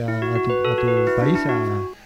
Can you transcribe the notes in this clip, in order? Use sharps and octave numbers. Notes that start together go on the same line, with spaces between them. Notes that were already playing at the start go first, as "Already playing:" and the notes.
E4
F#4
F#4
B4
A4
F#4
B4
F#4
E4
D4
E4
F#4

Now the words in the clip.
a, tu, país a,